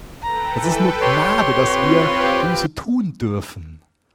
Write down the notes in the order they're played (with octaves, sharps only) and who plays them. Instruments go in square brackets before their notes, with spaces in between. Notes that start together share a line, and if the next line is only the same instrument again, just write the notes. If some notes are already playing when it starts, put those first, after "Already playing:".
[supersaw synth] A4 B4 G5 [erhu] A#5
[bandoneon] E3
[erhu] G4 [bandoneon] C#5 C6
[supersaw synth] C4 F4 B4
[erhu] G4